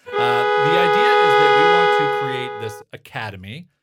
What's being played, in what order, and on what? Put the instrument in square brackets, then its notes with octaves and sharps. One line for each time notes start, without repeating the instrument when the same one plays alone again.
[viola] G#4 B4